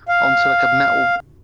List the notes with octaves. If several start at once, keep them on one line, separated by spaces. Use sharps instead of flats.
F5